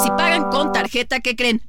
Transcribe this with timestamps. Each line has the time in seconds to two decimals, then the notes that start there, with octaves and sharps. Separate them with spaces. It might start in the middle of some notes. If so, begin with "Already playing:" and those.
Already playing: G3 B3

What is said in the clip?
si pagan con tarjeta, ¿qué creen?